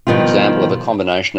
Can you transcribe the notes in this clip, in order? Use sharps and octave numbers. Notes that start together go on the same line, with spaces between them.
B2 D#3 F3 G3 F4